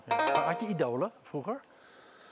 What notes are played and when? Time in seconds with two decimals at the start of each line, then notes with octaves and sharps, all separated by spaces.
0.11 A#3
0.19 D#4
0.27 C#3
0.35 A#3